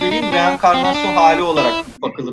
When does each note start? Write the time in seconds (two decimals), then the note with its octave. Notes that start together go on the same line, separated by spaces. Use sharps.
0.01 D4
0.11 D#4
0.22 D4
0.32 C#4
0.74 C4
0.84 C#4
0.95 D4
1.57 E4